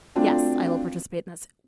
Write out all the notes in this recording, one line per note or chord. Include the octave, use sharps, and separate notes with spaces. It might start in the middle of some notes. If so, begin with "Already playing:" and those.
A3 C4 D4 F4 F#4